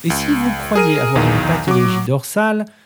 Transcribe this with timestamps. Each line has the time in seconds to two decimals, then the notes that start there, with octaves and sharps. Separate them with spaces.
0.10 C#2
0.75 G#4 A#4 D#7
1.15 B1 E2 D#3
1.68 F#3 D6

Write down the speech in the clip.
Et si vous croyez avoir une pathologie dorsale,